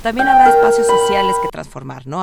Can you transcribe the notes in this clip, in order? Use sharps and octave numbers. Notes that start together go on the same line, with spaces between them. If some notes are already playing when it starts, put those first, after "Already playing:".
G5
A#4
B5